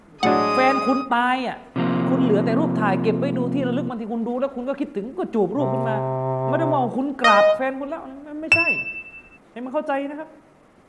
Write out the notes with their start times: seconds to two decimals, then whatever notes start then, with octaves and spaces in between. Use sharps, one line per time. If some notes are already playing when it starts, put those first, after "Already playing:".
0.23 A2 F#3 G#3 D4 F#5 D#6
1.76 C3 F3 A#3
5.55 C3
7.24 D#5
8.52 E7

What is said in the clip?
แฟนคุณตายอะคุณเหลือแต่รูปถ่ายเก็บไว้ดูที่ระลึกบางทีคุณดูแล้วคุณก็คิดถึงก็จูบรูปขึ้นมาไม่ได้มองคุณกราบแฟนคุณแล้วมันไม่ใช่ให้มันเข้าใจนะครับ